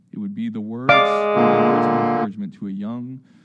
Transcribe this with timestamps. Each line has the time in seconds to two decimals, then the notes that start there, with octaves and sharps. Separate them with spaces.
0.89 G#3 D5 F5 D6
1.35 A#2 D3 A#3